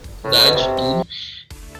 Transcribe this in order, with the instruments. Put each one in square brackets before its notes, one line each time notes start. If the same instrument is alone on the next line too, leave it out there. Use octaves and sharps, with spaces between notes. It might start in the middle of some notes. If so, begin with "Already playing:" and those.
[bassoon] A2
A2
B2
C3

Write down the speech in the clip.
idade e tudo.